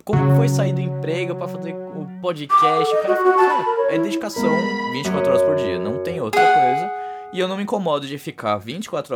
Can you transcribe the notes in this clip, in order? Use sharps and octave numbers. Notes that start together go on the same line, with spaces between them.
C#3 F#3
D6
F#5
A4
D#5
F#4
F#4
A5
B5
A#4
C#5
E4
G#3 B3 A#4 B5
F#2
G#4 F#5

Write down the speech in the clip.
como foi sair do emprego pra fazer o podcast? O cara fala, cara, é dedicação 24 horas por dia, não tem outra coisa. E eu não me incomodo de ficar 24